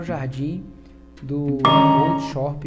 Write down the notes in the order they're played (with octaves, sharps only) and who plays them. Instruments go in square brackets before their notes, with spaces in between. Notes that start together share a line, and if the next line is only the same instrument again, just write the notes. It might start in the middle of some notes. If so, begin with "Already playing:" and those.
[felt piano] G#1 D#5 [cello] C#4 [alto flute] A#5 [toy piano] D6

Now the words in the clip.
o jardim do Old Shorp